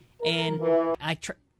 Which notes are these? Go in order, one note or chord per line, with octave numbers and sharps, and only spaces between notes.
A#4
E3